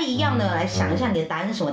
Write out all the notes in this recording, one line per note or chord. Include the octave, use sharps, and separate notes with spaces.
G#2
F#2